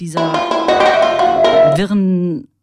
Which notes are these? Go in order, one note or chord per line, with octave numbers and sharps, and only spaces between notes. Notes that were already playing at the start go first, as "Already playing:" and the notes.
E4
F4
E4
F#4 D#5
G4
F#4
E5
F4
F#4 F5
E5
A#4
E5